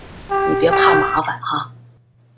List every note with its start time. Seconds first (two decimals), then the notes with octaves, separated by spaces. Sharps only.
0.30 G4
0.71 G4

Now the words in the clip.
你别怕麻烦哈，